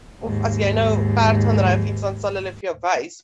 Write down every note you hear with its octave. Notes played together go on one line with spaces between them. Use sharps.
D#2 G#2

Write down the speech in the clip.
of as jy nou perd gaan ry of iets dan sal hulle vir jou wys